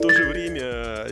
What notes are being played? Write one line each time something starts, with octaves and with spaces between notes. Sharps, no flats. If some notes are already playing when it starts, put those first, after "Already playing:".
Already playing: E4 A4 D5
A6
G#6